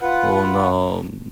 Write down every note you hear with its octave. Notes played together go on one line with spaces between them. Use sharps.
F4 B4 F#5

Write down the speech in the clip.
Un, uh,